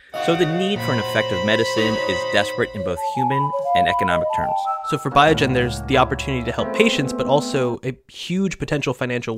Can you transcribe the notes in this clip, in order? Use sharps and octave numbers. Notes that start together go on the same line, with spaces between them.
A#2 C#3 F#4 D#5 F5 F#5
F#2 A#2 C5 B5
D#4 F#4 C#5
C#5
A5
G#5
B5
C#5
F5
B5
D#5
A5
G5
E6
A#3 C#4 F#4
C#2 A2
E4
B2 G#3 A3 C4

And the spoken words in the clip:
so the need for an effective medicine is desperate in both human and economic terms. So for Biogen, there's the opportunity to help patients, but also a huge potential financial